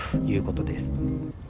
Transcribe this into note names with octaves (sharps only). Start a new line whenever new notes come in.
D#3 G3 C4
C#2
C3 D#3
C#2
C3 D#3